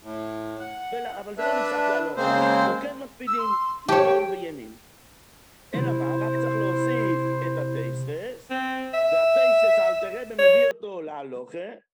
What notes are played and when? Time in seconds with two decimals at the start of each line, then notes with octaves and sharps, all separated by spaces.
0.03 A2
0.59 F#5
1.38 D4 B4 E5
2.17 C#3 G#3 A#3 C4 C5
3.27 E6
3.39 C6
3.88 G4 C#5 A5
4.06 G5
5.74 C3 E4 C5
8.50 C4
8.94 E5
10.38 C#5